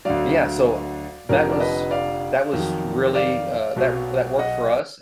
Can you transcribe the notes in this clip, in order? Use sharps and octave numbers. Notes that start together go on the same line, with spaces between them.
D2 D3 F#3 D5 F5
F1 F2 D3 F3 A#4 D5
D5
B4 D#5
D5 F5
F2 D#3 F#3
D5 F5
B1 B2 F#3
D#5 F#5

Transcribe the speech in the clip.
yeah, so that was that was really uh, that that worked for us,